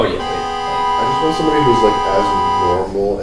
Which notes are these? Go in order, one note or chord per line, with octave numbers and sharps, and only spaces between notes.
B3 G#4 G5 B5 C6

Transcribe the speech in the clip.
oh yeah, oh yeah. like. I just want somebody who's like as normal